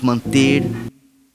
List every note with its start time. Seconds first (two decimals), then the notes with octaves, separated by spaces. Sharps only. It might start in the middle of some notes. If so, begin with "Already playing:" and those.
0.25 A1
0.43 A2 F#3 C4 F4
0.61 A#2